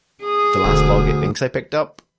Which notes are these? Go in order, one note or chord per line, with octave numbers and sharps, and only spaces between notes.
G#4 D#6
E1 D2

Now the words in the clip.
the last log it thinks I picked up,